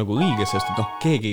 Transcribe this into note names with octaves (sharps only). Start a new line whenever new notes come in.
G#5
F#5 C#6
B5
C#6
G#5
F#5
G#5
A#5
G#5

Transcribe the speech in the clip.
nagu õige, sest et noh, keegi